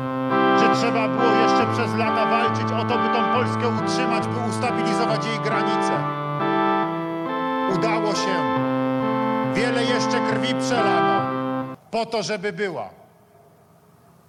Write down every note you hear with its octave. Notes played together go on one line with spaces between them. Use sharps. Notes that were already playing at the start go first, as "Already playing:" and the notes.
Already playing: C3
G3 C4 E4 G4
C3
G3 C4 E4 G4
A2
A3 D4 G4
A2
A3 D4 G4
A2
E3 G3
A2
E3 G3
D3
G3 E4 A4
D3
G3 E4 A4
E3
C4 A4
E3
C4 A4
C3
A3 C4
C3
A3 C4
C3
G3 E4 G4
C3